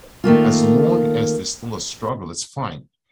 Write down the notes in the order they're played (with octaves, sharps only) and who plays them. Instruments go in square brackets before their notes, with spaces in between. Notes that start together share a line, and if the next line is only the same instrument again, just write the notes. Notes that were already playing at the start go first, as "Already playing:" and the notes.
[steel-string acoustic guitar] D#3 A3 A#3 F4